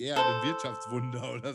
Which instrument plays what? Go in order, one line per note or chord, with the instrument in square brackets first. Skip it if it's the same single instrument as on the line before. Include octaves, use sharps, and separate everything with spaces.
[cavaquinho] A4 C5